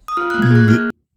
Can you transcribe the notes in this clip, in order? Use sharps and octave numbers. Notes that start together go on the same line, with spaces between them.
D#6
F4 F6
F#6
A#3
G#6
G#4 F#6
A#3 F6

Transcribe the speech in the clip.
Nee.